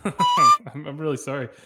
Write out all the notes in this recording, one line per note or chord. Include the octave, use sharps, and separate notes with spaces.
B5
D6